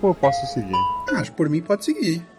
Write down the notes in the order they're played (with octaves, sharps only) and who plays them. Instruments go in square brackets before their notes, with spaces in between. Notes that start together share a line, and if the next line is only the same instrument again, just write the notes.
[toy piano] F5
B5
C5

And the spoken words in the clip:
ou Eu posso seguir. Acho por mim pode seguir.